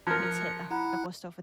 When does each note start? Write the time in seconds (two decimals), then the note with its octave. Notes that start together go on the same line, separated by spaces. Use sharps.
0.07 F3 A#4 F#6 G#6 C#7
0.71 E4 F#5 A#5 B5 F#6